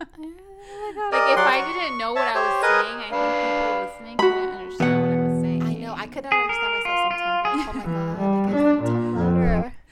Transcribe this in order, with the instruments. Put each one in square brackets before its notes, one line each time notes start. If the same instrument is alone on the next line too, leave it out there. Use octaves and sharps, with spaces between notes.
[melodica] A#4 D5 D#5
F#3 D5 F#5 C6
C#6
C#5 E5 A5
G4 C5 C#5
G#4 A#4 B4 D#5
[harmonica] D4 B4 F5
[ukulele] F#4 B5
[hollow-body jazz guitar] E2 B2 [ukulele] B4 F#5
[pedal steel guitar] G#4
A#4
F4
F4
G#4
[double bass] E3
G3
D4
A#2
F2